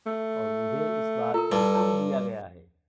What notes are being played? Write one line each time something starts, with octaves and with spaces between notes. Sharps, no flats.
A3
F4 A4 A#4
G2 G3 D#4 E4 A5
F4 C#5 A5